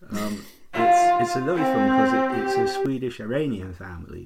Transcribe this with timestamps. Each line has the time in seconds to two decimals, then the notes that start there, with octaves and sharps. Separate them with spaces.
0.74 F4
1.55 C4
2.33 G4